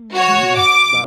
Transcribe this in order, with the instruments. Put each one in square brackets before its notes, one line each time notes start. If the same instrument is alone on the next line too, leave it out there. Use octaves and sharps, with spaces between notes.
[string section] F#4 C#5
D6